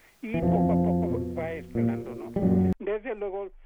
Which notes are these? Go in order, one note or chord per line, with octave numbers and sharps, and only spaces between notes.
E3
F2 B2 F3
B2
A#2
G3
F#2 A#2 F#3